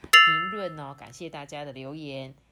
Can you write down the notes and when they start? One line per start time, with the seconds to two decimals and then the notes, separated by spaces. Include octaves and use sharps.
0.13 E6 A6 C7 F7 F#7